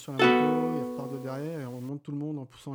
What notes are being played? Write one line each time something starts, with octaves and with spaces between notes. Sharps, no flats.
B3 F#4 A4